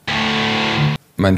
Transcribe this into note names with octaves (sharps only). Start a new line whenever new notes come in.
D2 A2